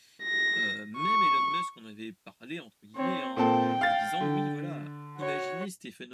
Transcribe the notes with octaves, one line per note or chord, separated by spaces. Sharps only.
A#6
C#6
C4 C#5
A#2 C4 A4 G5
F5 A6
D3
F#4 C#5